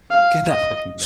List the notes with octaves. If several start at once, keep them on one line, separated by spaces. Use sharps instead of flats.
F5
D#5